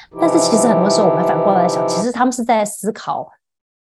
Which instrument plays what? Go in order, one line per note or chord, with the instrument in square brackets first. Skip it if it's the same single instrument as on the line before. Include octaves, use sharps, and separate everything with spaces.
[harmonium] C3 E3 F3 D#4 E4 G4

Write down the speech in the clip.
但是其实很多时候，我们反过来想，其实他们是在思考，